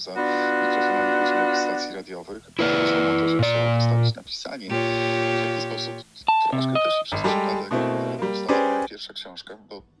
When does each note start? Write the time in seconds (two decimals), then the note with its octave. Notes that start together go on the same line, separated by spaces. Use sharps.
0.17 B3 D4 F4 F#4
2.59 E4 B4 D5
3.39 A#2 D5
4.69 A#2 F4 G4 C#5
6.28 A5
6.53 C3
6.75 D#5
7.12 G#1
7.24 G3 G#3 G4 A4
7.71 B2 A3 A#3 C4 E4
8.19 G3 A#3
8.48 C#4 G4 G#4 B4 C5 D5